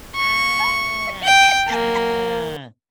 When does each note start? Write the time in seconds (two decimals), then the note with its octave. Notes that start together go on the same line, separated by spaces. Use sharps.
0.15 C#6
1.25 G5
1.69 A#3